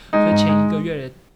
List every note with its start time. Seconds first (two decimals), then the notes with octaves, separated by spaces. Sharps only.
0.13 G#3 D#4
0.32 G#2
0.49 G#3